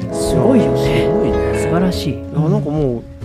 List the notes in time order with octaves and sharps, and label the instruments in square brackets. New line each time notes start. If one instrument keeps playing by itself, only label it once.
[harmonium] C#3 E3 G#3 A3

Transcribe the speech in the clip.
すごいよね。やすごいね。素晴らしい、いやなんかも